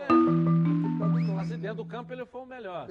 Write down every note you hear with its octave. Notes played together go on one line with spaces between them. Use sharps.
B3 E4
E3
E3
D4
B3
E3